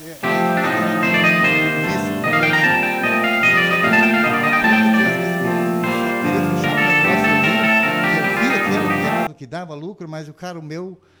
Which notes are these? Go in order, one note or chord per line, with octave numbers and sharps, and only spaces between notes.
C3 F3 A3 C4 G4
D4
A2 F3 C4 D#4
D#4
F2 D#3 A3 C5
D5
D#5
C3 D#3 A#3 C5
G2 D3 A3
F2 D#3 A#3 D#5
F5
G5
A#5
A#2 G3 C4 A5
G5
A#2 A3 C4 D#5
F5
F2 C3 G3 D#5
D5
D#5
A#2 F3 A3 F5
A5
G5
F5
D3 G3 A#3 D#5
D5
D#5
G5
A2 A3 C4 A5
G5
D5
C3 F3 C4
A#2 F3 A3 C4
A#2 G3 A#3 C5
G2 D3 F3 A#3
D3 F3 A#3 A#4
A4
A4
G2 D3 A3 C4 G4
A4
A2 A3 C4 A#4
A4
D3 F3 A3 C4 A#4
G4
A#2 G3 C4 G4
F4
D#4
G2 D3 F3 A#3
D#4
G4
A#2 A3 C4